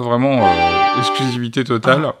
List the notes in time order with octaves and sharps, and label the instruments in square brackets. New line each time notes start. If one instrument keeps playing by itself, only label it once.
[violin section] D4 G4 G5